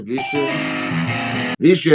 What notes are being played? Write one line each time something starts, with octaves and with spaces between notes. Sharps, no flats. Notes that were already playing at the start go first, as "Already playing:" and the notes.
G5
E4
C4 D#4
E2
A#2 C4
G#3 B3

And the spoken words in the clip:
выше? Выше